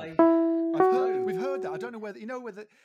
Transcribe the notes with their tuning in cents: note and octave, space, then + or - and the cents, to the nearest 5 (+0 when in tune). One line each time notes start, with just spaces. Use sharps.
E4 +5
F#4 +20